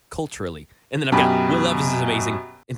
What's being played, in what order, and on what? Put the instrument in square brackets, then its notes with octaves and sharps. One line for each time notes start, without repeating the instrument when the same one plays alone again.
[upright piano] F#2 B2 G4 B5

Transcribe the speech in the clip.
culturally. And then I've got Will Levis is amazing, in